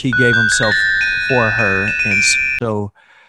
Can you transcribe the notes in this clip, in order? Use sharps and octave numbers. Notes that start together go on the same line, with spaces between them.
F#6
G6
G#6
A#6
A6
D#7
E7
D#7
E7
D#7
D7
D#7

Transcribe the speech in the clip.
He gave himself for her, and so